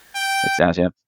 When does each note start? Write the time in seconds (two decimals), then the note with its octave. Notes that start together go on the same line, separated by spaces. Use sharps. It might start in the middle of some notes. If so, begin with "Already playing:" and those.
0.15 G5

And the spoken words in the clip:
Että sehän siinä